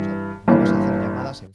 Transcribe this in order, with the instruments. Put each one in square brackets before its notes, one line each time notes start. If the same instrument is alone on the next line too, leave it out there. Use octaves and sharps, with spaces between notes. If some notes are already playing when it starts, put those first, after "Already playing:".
Already playing: [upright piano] G2 E3
G1 G2 E3 A#3